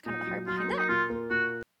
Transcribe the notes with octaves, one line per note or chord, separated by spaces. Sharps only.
A#2 D#4
F#3
F#3 F4
D#4
A#3
D#4
A#2 F4
A#3
A#2 F#4